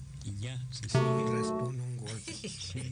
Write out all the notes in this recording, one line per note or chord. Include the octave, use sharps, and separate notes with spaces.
D#2 C3 F#3 A3 F#4